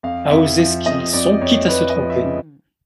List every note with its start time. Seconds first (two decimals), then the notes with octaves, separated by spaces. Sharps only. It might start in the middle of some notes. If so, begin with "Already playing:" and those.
0.03 F2 F5
0.31 F2 E5
0.58 F3 E5
0.86 F2 D#5
1.13 F2 D5
1.41 F2 C#5
1.68 F2 B4
1.90 D#5
1.96 F3
2.10 E5
2.24 C#3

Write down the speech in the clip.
à oser ce qu'ils sont, quitte à se tromper. Hmm.